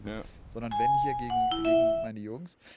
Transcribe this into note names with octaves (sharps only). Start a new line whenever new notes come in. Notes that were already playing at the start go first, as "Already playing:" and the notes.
G#5
F#5
E4
E5